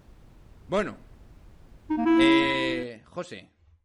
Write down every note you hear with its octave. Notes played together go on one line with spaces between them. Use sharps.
D#4
A#3
E4